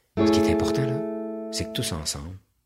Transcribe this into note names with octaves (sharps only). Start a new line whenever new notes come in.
A3 E4 G#4 C#5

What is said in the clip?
Ce qui est important, là, c'est que tous ensemble,